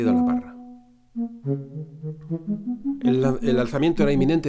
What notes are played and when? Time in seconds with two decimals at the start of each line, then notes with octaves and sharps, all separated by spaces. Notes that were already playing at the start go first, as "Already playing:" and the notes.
0.02 B3
1.15 A#3
1.43 C#3
1.72 D#3
2.01 D#3
2.28 E3
2.46 G#3
2.65 B3
2.84 C#4
3.03 B3
3.22 B3
3.41 A#3
3.97 G#3
4.16 F#3